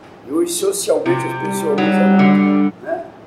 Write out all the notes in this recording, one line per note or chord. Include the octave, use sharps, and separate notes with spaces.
C3
G3
F#3
D3